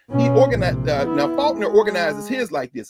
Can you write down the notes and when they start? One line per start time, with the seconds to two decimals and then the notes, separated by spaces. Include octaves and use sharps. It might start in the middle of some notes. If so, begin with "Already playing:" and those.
0.10 B2 C#4
0.53 A#1 C3
1.00 B3 E4
1.52 G#3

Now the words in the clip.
He organized uh, now Faulkner organizes his like this.